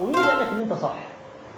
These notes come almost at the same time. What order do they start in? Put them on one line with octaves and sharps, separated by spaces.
C5 F5 A#4 A4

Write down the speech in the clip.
ومين اللي قال لك أن أنت صح؟